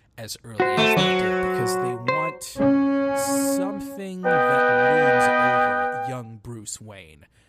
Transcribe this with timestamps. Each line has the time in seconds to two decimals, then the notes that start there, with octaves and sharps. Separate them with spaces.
0.60 F#4 C5
0.77 A3
0.97 F#3
2.08 C5
2.58 C#4
4.25 B3 B4 D#5 G5